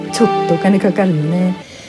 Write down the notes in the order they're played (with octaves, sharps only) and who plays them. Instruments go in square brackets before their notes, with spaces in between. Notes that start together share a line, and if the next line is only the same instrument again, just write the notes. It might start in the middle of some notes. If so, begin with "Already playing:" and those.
Already playing: [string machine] E3 G3 D4 A4
[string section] G4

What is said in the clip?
ちょっとお金かかるのね。